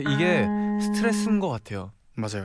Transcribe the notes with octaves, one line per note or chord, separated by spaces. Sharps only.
G#3 F#6